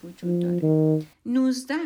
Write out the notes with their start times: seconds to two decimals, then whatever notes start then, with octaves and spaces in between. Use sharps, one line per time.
0.25 F3
0.62 D#3